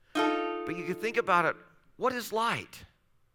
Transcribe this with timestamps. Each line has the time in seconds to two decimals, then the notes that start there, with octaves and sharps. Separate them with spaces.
0.15 D#4 F4 A4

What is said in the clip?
But you can think about it what is light?